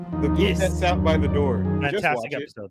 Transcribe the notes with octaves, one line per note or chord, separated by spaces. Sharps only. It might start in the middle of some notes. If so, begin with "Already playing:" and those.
Already playing: F3
D#2 D#4
D#2
F#2 D4
D#4
F#2 D5
A#4
D#3 G#4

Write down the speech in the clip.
the goof Yes. that sat by the door. Fantastic episode.